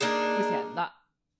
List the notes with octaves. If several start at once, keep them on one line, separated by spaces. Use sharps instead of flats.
A#3 D4 D#4 G#4